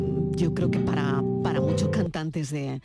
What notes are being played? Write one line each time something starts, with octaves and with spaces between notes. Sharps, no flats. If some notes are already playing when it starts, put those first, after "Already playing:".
Already playing: E2 C3 D#3 F#3 G4
B2 F#3 A3 D#4 G4
G4
G2 D#3 A3 C5
B4
A4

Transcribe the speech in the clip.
yo creo que para, para muchos cantantes de,